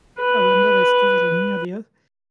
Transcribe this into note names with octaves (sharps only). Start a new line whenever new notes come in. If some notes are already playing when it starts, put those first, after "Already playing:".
B4